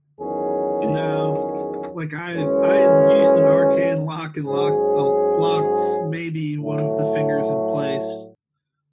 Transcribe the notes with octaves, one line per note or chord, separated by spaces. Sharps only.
E2 D#3 F#3 C#4 G#4
F#2 E3 G#3 C#4
G#2 F#3 C#4 G#4
A2 F#3 A3